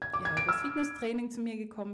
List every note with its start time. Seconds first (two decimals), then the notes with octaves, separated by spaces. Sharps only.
0.02 G#6
0.13 D6
0.25 G#6
0.37 D7
0.49 E6